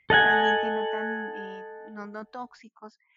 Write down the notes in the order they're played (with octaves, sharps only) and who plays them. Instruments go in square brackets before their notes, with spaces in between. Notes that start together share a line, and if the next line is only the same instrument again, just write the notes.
[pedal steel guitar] A4 D#5 F#5 G#5